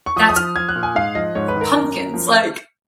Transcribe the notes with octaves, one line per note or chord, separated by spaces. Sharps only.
C#6
F3 D#6
D#6
F3 F6
F3 G#6
F#6
A#2
G#5
G#2 F5
F3 D#5
G#2 C#5
B4
D#3
A#4
F#2
F#2
F3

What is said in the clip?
that's pumpkins, like